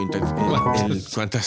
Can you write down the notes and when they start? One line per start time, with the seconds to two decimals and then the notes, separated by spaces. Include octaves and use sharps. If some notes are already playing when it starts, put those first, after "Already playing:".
Already playing: B5
0.09 D#3
0.22 D#2
0.37 G#3 A#5
0.52 C#2 C#6
0.66 B2 B5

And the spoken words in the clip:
Eh, ¿Cuántas?